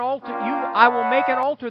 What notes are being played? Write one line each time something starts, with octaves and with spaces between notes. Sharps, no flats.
A#3 C#4 D4 F4 G5
C#5 D#5 E5 F#5 A5 B5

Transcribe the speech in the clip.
altar. You, I will make an altar